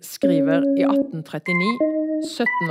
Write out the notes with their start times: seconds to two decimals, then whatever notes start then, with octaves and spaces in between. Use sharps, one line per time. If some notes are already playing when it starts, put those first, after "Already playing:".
0.23 C#4
1.46 C6
1.80 D#4
2.46 B5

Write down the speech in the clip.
skriver i 1839, 17